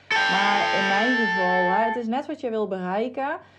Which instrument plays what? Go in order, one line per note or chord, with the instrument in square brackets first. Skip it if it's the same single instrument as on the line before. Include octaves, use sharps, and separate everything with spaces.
[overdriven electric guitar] A4 G5